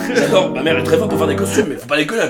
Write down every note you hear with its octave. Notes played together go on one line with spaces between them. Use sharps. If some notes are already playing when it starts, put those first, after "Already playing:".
Already playing: F#3 A3 C#4 E4
D3 F#3 A#3 D#4
G2 D#3 G3 B3 E4
G2 E3 G3 A#3 D4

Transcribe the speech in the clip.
J'adore. Ma mère est très forte pour faire des costumes, mais faut pas déconner, elle a